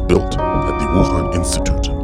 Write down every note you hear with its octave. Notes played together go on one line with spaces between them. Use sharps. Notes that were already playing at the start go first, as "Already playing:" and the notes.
D#4 F4 D#5 D6